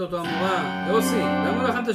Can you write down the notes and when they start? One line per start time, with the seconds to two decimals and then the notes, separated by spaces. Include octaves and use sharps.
0.24 C2 F#2 F#5 G5
0.87 C4 D4